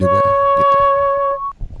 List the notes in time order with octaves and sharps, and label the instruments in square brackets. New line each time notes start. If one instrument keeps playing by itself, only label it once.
[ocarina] C#5 [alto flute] C#6